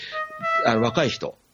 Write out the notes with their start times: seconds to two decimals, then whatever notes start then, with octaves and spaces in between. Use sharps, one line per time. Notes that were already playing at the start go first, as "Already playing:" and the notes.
0.13 D#5
0.42 E5